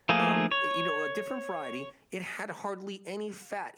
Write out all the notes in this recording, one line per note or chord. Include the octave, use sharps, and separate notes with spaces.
F3 A3 A#3 G#4
C#5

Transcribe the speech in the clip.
um, you know, a different variety. It had hardly any fat.